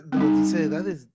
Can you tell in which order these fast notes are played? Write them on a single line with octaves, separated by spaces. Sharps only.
C4 G3 D#4